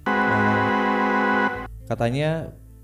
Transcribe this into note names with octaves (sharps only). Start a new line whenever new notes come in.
G#3 C4 F#4 B4